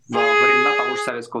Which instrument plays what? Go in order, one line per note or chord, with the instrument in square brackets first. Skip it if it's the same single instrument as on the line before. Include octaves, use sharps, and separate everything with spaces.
[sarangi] G#4